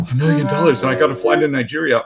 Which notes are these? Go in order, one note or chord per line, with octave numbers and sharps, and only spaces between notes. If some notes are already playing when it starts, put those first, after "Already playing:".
D4
G3
F#2
F4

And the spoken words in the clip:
a million dollars, I got to fly to Nigeria.